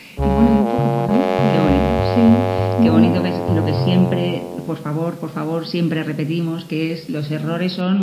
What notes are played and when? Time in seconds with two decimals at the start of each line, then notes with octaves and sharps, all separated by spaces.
0.18 C#2 C#3
0.49 G#3
0.64 A#2
0.78 C#3
1.08 F#2 G#3
1.38 C#3
1.68 C#2
1.99 G#2
2.28 G#2
2.58 G#2
2.88 F2 G#2
3.18 C4
3.48 G#2
3.77 C3